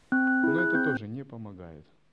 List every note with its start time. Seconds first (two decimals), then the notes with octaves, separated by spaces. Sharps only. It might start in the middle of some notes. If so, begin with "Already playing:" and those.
0.12 C4 F#6
0.27 F#6
0.44 E4 G#4
0.59 F#6
0.74 C4 G6